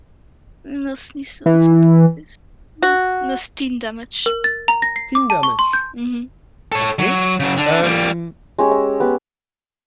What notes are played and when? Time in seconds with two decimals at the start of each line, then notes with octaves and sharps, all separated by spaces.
1.46 E3
2.82 F#4
4.26 A#4
4.44 A6
4.68 A#5
4.82 A#6
4.96 C7
5.15 D6
5.30 A5
5.43 C#6
5.59 C6
5.73 G6
6.72 A4 C#5
6.99 F#3
7.40 C#3 F#3
7.57 D3 D4
7.84 G3 A#3
8.58 G#3 C#4 G4
8.71 E6
9.00 B3 G4